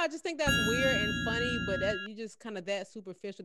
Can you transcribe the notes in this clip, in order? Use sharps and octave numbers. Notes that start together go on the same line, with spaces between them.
A#1 E2 C#3 F6 G#6 F7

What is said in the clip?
I just think that's weird and funny, but that you just kind of that superficial